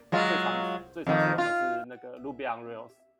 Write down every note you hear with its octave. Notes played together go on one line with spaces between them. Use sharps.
F#3 G#3 F4
F2 D#3
F4